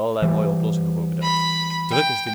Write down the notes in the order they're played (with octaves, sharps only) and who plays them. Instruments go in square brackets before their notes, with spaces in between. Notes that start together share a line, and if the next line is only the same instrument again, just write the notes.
[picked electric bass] E3 G3
[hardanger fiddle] B5
G5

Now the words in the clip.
allerlei mooie oplossingen voor bedacht. Druk is het in